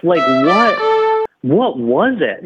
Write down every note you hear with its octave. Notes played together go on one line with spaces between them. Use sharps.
E5
D5
A4